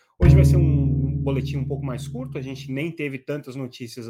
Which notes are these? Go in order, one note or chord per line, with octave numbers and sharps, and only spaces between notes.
D#2 C#3